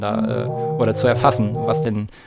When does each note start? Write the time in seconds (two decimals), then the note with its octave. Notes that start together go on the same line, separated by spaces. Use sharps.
0.06 A3
0.27 B2
0.48 D#3
0.91 G#2
1.12 B2
1.54 D#3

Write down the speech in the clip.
da, äh, oder zu erfassen, was denn,